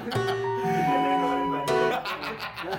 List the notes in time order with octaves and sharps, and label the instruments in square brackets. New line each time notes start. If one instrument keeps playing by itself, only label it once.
[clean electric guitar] A#2 [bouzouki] F#4 [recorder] G4
[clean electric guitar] A#5
[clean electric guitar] D#3 F3 A3 [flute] F#5
[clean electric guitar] C#4 G#4 [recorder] B5
[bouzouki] A3 B3 [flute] F#4 [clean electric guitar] G4 A#4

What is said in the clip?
Ada yang nawarin baju kan